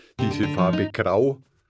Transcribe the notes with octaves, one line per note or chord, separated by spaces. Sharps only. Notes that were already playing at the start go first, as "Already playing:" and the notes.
C3
D3
D3
F3
D#4